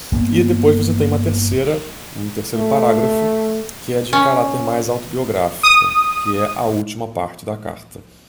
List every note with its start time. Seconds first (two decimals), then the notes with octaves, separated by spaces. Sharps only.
0.12 G1 A#3 B3
2.55 A3
4.13 C#4
5.63 D#6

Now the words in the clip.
E depois você tem uma terceira, um terceiro parágrafo que é de caráter mais autobiográfico, que é a última parte da carta,